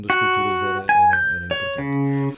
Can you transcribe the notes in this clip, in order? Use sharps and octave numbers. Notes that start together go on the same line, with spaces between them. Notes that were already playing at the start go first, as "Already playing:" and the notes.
F#4
G#5
G6
C#5
C#3